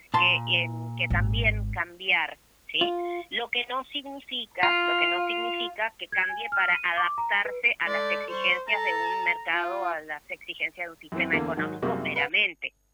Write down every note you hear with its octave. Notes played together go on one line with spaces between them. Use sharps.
A#2 A5 C6
G#1
F4
F4
G#6
G#5
F6
D#7
D6
A#5
B4
G#3 A3 A4 D5
G3 C5 C#6
A4 A5 A#5
F4
F#2 E3 C4
E2 D3 A#3
G#2 D#3 F#3
F#2 C3 G3 A#3 F#4 G#4
B4 F5 F#5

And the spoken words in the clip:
que, que también cambiar, ¿sí? Lo que no significa, lo que no significa que cambie para adaptarse a las exigencias de un mercado, a las exigencias de un sistema económico meramente,